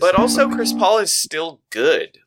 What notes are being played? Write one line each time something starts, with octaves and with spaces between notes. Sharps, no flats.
A#3 D4